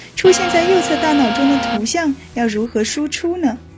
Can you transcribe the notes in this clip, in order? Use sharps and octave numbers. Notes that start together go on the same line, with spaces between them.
A#3 C4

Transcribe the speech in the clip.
出现在右侧大脑中的图像要如何输出呢？